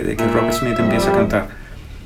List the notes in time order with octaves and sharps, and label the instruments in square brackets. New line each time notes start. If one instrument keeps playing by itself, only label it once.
[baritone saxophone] A#2 [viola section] E5
[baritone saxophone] F2 [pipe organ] G3